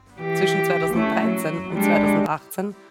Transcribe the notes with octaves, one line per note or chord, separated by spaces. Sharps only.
E3 G4
A3 C#4 E4
F#3
G3 G#3 D4